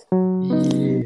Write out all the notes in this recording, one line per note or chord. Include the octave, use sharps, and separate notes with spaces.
F#3
B3 D#4